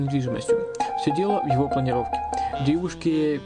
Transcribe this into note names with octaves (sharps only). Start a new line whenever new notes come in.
F5
C5
A#4
G#5
G5
G#5
G5
F5
F5
G5
G#5
G5
F5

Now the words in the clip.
недвижимостью. Все дело в его планировке. Девушке